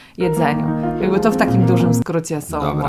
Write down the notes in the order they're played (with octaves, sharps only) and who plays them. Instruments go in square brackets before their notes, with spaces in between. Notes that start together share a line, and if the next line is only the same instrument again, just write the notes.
[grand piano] A#4
A#3
D#3
D#4
F4
G#3
F3
C4
A#2
A#3
A#2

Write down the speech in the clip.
jedzeniu. Jakby to w takim dużym skrócie są Dobra.